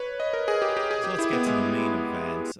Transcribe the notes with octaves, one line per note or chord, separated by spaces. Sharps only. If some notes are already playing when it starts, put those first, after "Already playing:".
Already playing: B4 C#5
D#5
A#4
G#4
G4
G4
G#4
G4
E4
B3
G#3